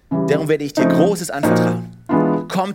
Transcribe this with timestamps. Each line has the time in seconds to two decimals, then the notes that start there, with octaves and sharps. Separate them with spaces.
0.11 C#3 E3 G3
0.77 C#3 F3 A3 C4 D#4
1.43 A#2 F3 A#3 D#4 F#4
2.09 E3 G#3 B3 D4 F4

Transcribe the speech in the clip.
darum werde ich dir Großes anvertrauen. Komm